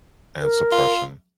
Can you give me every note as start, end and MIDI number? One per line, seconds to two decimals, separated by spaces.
0.42 0.93 70
0.72 1.02 65